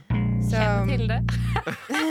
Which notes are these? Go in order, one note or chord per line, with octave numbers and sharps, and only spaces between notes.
A#1 G#3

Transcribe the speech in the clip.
Så, Kjenner til det.